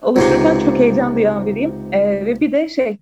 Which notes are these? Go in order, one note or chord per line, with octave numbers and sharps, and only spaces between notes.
C#2 G#2 C3